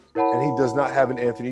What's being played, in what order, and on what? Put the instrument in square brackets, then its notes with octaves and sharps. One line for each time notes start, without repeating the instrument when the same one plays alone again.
[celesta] E4 A#4 C#5 F#5 A5 B5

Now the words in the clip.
And he does not have an Anthony